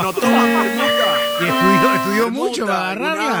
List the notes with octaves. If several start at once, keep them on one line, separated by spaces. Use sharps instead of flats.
A#3 C#4
D5
C4 E5